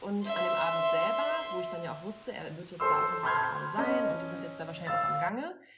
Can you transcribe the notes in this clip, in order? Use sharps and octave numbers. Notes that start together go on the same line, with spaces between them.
E5 C6
A4 C5 C6 E6
A5 B5 C6 F6 G6 G#6
C#4 D#5
F5 E6 A6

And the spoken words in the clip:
Und an dem Abend selber, wo ich dann ja auch wusste, er wird jetzt da offensichtlich gerade sein und die sind jetzt da wahrscheinlich auch am Gange,